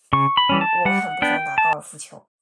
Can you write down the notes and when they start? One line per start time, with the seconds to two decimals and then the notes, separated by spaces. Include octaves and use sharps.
0.13 C#3 C#6
0.37 B5
0.49 E3 G3 C#4
0.61 A5
0.85 G3 F#5
1.22 B3 D4 G5
1.58 A5